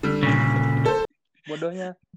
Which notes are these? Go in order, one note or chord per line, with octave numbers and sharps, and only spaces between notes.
D3 G3
A#2 C#3
A4 C5